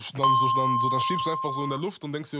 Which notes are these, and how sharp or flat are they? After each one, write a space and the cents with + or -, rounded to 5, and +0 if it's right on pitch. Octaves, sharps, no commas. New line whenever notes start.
C6 +20